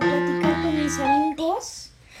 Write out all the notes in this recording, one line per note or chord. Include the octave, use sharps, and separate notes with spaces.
F3
E2
G#5